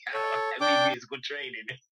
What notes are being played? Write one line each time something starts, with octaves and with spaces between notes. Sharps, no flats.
A4 C#5
D4 G5 D6